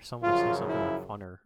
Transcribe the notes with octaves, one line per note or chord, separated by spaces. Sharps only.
F#2 C#3 F3 F4
E4